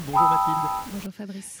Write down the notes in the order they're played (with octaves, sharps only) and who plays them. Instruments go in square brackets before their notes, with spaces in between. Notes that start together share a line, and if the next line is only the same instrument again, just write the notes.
[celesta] G5 A5 B5 D#6 E6